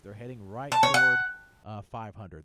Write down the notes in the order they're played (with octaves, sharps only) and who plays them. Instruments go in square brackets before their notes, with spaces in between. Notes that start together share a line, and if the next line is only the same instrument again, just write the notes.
[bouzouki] A5
C#5
F#5